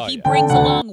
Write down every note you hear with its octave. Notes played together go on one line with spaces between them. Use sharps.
D3 G5
D2 F#5